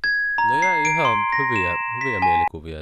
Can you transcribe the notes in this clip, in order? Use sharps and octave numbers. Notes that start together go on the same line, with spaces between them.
G#6
A#5
C7
D7
C6
A#6
E7
B6
G#5